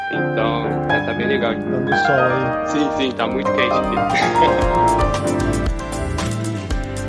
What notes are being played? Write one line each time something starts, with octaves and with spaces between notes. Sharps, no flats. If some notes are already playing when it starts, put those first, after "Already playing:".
Already playing: G5 G6
D3 F3 C4
D2
D3 F3 C4
G2 G#5 G#6
F3 G#3
G2
F3 G#3
G#6
D#2 G5 G6
F5 F6
D#3 A#3 D#5 D#6
D5 D6
D#2
D#3 A#3
G2
D#3 G3 C4
G2 C5 C6
D5 D6
D#3 G3 C4 D#5 D#6
A#1 F5
G5
A#2 F3 G#5
A#5
A#1 C5 C6
A#2 F3
G1 D5 D6
G2 F3 C4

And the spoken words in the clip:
Então, é, tá bem legal aqui. Tá no sol aí. Sim, sim, tá muito quente aqui.